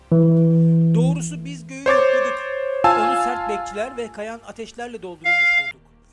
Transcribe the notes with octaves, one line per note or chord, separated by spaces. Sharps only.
E3
C5 C#5 D6 A6
F4 F5 G#5 A5 E6
F5